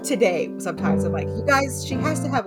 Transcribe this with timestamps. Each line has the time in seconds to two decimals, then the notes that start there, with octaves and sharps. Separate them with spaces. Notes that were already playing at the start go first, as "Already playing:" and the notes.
Already playing: G3 C4 F4 A4 C#5
0.77 F#2 D3 G3 B3
1.90 A#2 F3 A3 C4 F4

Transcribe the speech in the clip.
today sometimes i'm like you guys she has to have